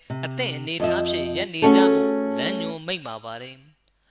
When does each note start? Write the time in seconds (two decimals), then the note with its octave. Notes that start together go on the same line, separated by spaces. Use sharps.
0.10 C3
0.80 F2 D#5 E5
1.62 A3 C#4 F#4 G#4 A4